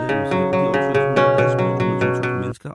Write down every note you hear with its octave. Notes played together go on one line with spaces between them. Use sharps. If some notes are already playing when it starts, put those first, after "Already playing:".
Already playing: D#4
C#3
F#3
F#3
C#3
C#3
B2 C#4
B2
F#3
F#3
B2
B2